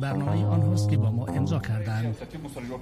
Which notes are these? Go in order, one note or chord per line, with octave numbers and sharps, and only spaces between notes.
G2
G#2
F2
G2